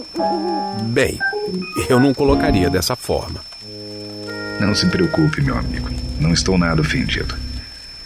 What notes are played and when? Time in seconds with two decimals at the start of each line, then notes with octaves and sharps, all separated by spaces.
0.18 G3 E5 G#5
1.20 G5
1.33 G#4
1.48 F#3
1.62 D#6
1.78 A#4
1.91 F#5
2.28 C#3 G#3 A#3 F4
2.48 D3
3.60 G#2
4.27 A#4
5.45 G1 C2 B2